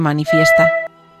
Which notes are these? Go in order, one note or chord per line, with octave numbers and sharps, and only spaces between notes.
E5